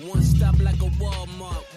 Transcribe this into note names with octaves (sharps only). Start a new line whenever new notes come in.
C#2 G#2 B2 D3 E3